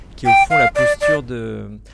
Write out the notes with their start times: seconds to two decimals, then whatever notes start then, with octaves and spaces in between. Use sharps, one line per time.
0.26 G5
0.50 F5
0.75 D5
1.01 D5